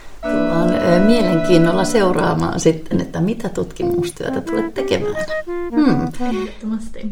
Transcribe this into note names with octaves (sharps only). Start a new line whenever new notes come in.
A#3 D4 B4 D5 E5
F4
C4
E4
G4
G#4
D#5
D#5
F4
A#3
B3
B3
F#4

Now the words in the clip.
Tullaan mielenkiinnolla seuraamaan sitten, että mitä tutkimustyötä tulet tekemään. Hmm. Ehdottomasti.